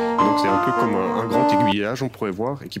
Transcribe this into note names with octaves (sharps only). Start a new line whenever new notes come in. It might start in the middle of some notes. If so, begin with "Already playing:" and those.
Already playing: A#3 G5 A5 A#5
D4 C6
F4 D#6
A#3
A#3
D4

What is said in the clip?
Et donc c'est un peu comme un, un, grand aiguillage, on pourrait voir, et qui